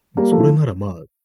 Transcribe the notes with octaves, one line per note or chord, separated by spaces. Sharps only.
G3 A#3
F3 A3
E4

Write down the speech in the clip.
まあ、それならまあ、